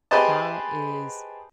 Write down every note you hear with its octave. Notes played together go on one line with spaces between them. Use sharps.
G4 G#4 B4 C5 D#5 A5